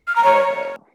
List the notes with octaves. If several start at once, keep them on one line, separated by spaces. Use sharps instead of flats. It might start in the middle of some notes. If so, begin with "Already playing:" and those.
F6
A#5
C#5